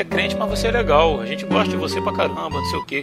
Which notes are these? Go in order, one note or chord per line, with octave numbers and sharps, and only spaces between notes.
E2 G3 C#5
G1
F#2 F#3 D4 F#4
G4 A#5
F2 A#5 B5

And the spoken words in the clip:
é crente, mas você é legal. A gente gosta de você pra caramba, não sei o que,